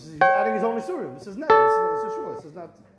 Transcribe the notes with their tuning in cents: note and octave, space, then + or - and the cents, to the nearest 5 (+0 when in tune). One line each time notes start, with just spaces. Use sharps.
C#5 -30 G5 -40
A4 +0 D5 -40